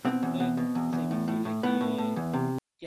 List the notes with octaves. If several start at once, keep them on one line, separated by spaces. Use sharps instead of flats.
B2 C4
E2
B2
B2
E2
E2
A2
A2
A2
A2 B3
A2
A2
E2
C3